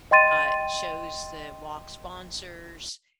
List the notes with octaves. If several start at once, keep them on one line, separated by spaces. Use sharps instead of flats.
D#5 G5 C6 A6 D#7